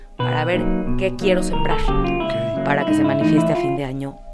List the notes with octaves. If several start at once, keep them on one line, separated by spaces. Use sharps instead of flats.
B2 B4
F#3 A#3 D#4
B2
F#3 A#3 D#4
C#2 A#4
A4
C#3 F#3 A#3 G4
F4
C#2 E4
C#3 F#3 A#3
E4
G#2 D#4
E4
E3 A3 D#4
E4
F4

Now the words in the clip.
para ver qué quiero sembrar, para que se manifieste a fin de año